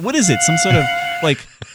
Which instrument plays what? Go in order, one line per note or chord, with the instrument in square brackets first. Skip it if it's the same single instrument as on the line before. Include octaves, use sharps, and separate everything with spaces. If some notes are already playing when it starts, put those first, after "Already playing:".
[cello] F5 F#5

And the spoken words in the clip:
What is it? Some sort of like